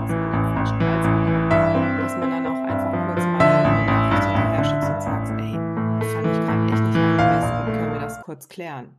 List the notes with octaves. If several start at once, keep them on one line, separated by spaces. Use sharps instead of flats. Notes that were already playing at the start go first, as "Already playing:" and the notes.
Already playing: A1
E3
A1
A1
E3
A1
E3
G2 E5
C4
C4
C4
C4
G2
F3
F3
D3 E5
A1
A1
G2
A1
D3
G2
A1
A2
E3
A2
A3
E3
A2
A2
E3
A#1 F5
A#1
A3
A3